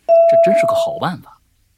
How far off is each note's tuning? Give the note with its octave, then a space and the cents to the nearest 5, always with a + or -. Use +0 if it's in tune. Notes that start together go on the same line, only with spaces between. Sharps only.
E5 +25